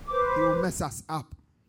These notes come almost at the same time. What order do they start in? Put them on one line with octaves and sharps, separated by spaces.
D6 C5 B4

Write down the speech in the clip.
he will mess us up.